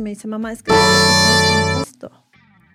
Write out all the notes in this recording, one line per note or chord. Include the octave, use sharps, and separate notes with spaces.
F#2 D#3 F#3 A3 A4 C#5 D5 B5